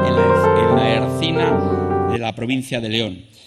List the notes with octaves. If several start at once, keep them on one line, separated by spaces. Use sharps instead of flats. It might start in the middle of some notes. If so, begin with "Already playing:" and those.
Already playing: F#2 D#3 G3 C5
A#4
C5
A#4
A4
C3 G3 C4 G4
A#4
A4
F#2 D3 G3 C4 G4
F#4
G4